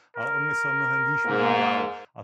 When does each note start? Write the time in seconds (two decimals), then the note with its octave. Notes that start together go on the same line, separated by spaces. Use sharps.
0.17 A#4
1.25 G#2 A#3